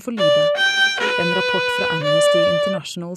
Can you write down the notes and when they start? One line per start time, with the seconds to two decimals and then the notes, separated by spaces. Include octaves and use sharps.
0.17 D5
0.56 G5
0.99 B4
2.03 D5